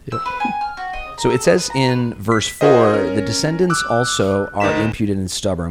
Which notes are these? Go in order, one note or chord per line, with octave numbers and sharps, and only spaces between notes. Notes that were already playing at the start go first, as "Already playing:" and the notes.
E6
B4
G#5
F6
F#4
D#5
A#5
A4
D#5
B4
A#5
B4
B6
F4 F#4 G#4 A#4 C5 D#5
C#4 A#4
D6 E6 F#6
D2 D#4 A#4 B6 E7